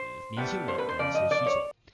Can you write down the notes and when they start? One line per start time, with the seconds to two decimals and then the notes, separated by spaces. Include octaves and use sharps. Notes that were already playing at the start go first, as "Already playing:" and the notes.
Already playing: C5
0.37 A2 E3 G3 B3
0.68 C5
0.78 B4
0.89 C5
0.99 C#3 F3 D5
1.15 D#5
1.31 D5
1.46 C#5